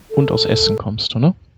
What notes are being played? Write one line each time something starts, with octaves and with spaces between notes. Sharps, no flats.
A4